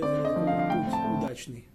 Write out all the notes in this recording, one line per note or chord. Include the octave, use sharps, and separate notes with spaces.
C4 D5
D3
D#5
F3
F5
D3
F5
A2 G5
C4
A5
A2